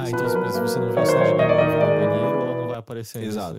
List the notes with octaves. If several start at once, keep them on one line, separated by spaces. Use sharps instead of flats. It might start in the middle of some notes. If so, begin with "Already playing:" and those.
Already playing: F3
B2 B4
A#4
F#3 B4
A#3
F#3
D#3 C#5
C5
F#3 C#5
D#3 D#5
D5
D#3 D#5
G#3 D5
E3
B3
B3